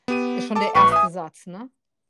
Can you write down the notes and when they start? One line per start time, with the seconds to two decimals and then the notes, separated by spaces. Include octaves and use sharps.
0.08 B3 G4 D#7
0.55 A4 A5 D6
0.75 A#1 B4 C#6
0.92 E5 G#5 D#6